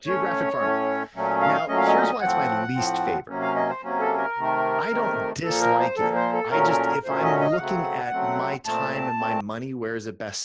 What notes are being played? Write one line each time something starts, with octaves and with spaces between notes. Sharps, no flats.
A2 A3 C#4 C#5
A2 A3 C#4
A#2 F#3 A3 C#4
F5
A#2 F#3 A3 C#4 D#5
F5
D#5
A2 F3 C4 F#5
A2 F3 C4
C3 F#3 A#3 C#4
F5
D#5
C5
C3 F#3 A#3 C#4
A4
A#4
C3 D#3 A3
C3 D#3 A3
A#2 F3 A#3 A4
A#4
C5
A#2 F3 A#3 A4
C5
A4
A#2 F#3 A3 C#4 A#4
A#2 F#3 A3 C#4 C5
D#5
D#5
F5
C#3 F#3 A3 C4 F#5
C#3 F#3 A3 C4
A#2 A3 C4 A5
A#2 A3 C4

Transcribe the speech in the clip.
geographic farming. Now, here's why it's my least favorite. I don't dislike it. I just, if I'm looking at my time and my money, where is it best